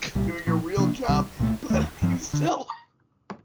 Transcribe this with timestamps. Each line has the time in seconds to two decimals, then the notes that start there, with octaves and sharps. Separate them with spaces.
0.15 C2 A#2 G3
0.47 A#2 F3 A#3
0.77 C3 F3 A#3 D4
1.08 C2 C3 D#3 G3
1.39 C2 A#2 F3 A3
1.70 D#2 D#3 A3
2.02 G2 F3 A3 C4
2.33 D3